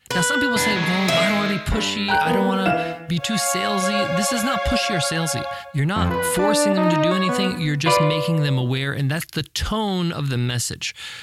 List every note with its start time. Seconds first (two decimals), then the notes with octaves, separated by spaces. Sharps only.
0.11 B4
0.56 E2 D4
0.76 F#3 G#3
1.08 D#3 G#3 E5
1.72 G2
2.08 G5 A#5 F#6
2.25 A#3 B3
2.66 E3 F5 E7
3.18 C#5 F5 G#5
5.96 F2
6.11 B4
6.39 D4
6.77 D#4
7.11 C#5
7.29 B3
7.86 F4 B4 D5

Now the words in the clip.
Now, some people say, well, I don't want to be pushy. I don't want to be too salesy. This is not pushy or salesy. You're not forcing them to do anything. You're just making them aware. And that's the tone of the message.